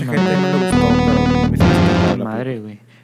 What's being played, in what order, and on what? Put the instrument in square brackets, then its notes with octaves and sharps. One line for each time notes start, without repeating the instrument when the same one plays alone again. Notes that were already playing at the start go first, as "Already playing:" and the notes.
[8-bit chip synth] F#3
[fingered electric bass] D#1 [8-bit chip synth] B3
[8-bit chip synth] E2 G2 F3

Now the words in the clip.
Mucha gente güey. no le gustó, pero a mí se me hace muy padre. con la madre, güey.